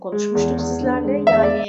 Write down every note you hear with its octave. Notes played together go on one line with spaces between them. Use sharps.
G#3
E2
E2
D3
G#3
E2 E5
D5